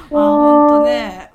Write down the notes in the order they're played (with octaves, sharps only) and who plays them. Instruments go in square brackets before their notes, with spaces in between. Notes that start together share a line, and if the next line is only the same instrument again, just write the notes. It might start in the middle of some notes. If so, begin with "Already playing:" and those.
[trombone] D4